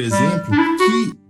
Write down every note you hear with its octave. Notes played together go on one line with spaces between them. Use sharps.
G3
D4
E4
F#4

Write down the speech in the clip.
exemplo, que